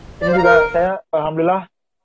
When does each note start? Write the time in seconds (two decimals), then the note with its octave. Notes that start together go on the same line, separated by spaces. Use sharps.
0.22 D5
0.27 C5
0.33 F5
0.38 A#5
0.43 A#4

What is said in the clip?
ini juga saya alhamdulillah